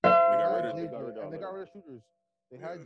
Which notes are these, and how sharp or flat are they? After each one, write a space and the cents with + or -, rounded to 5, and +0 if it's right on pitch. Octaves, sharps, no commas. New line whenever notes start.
C5 -25 E5 +45